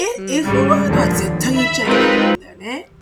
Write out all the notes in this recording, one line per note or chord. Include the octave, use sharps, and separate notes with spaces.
G#1 C#3 G3
D#2 A#2 D3 F3
D#2
E5 B5
G#3 C4 D#4 F4 A#4 B4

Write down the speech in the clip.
うん。F ワードは絶対言っちゃいけないと思うんだよね。